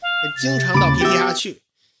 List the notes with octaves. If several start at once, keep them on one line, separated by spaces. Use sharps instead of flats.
F5
C3 A6
D#2 A2 C#3 B5 D6
B3 F#4 G4 E5 G5 E6